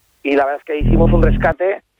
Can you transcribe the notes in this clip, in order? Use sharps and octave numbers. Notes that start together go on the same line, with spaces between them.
E1